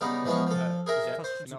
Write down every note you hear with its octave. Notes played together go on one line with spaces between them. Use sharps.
C#3 G3 B3 D#4
E3 F3 G#3 B3 C#4
F3 A4
G#4 A#4 E5
C5